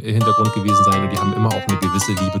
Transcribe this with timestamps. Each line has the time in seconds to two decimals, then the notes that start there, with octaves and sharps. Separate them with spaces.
0.21 D4
0.45 A#4
0.68 D5
0.92 C3
1.17 F#4
1.51 C4
1.69 D#3
1.82 D4
2.01 B4
2.17 D#4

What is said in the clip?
Hintergrund gewesen sein und die haben immer auch eine gewisse Liebe